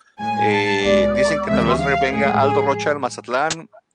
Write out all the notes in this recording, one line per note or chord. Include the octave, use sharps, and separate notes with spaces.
A2 G#3 G#5
A5
C2 B2 G#3 D5
D5
D2 C3 E3 G#3 E5
F5
A2 F3 G#3 G#4
G#4